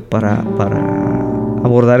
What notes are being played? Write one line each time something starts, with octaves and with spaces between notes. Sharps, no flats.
A2
G3
D4
B1
A2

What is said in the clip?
para, para abordar